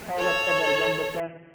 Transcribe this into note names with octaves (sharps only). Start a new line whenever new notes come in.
A4 C#5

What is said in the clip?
holatda borgan bo'lsa